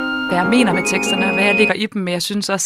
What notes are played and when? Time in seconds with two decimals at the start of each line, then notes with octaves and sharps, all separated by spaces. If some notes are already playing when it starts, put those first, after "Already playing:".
Already playing: C4 D#4 F6
0.29 C4 D#4
0.44 A#3 C#4
0.59 G#3 C4
0.73 G#3 C#7
0.84 A#3 D#7
0.95 G#3 C4 D#7
1.06 A#3 C#4 F7
1.17 A#3 C#4 D#7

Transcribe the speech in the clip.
hvad jeg mener med teksterne, og hvad jeg ligger i dem, men jeg synes også